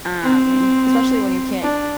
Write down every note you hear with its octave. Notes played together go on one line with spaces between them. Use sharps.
C4
D4